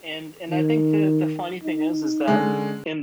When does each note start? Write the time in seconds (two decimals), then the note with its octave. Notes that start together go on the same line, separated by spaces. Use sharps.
0.50 D#3
1.64 D#4
2.26 D3 G#3 C#4